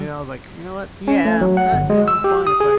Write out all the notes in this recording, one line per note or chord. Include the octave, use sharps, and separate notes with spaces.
C#4
A3
F#3
F#5
G1
G#3
E6
G4
D#6
G#4